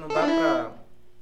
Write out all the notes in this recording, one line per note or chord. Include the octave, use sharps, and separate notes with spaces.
A4
F4
D4
E4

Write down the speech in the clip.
Não dá pra,